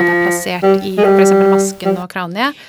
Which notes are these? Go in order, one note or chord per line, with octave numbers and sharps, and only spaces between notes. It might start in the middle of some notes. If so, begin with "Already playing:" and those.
Already playing: F3
G3
G#3
G3
G3